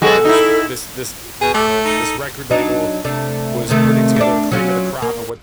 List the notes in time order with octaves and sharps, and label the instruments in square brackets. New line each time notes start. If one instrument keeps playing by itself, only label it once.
[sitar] F#3 G#3 F#4 [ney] A4
[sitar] D#4 E4
[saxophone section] B2 [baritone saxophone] G#4
[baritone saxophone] A3 [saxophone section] G4 A4 D5
[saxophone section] A2
D#4 A4
[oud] F#3 D4 D#4
C3 A3 D4
C3 D#3 A3
A3 D4
F#3 C#4 F4
A#3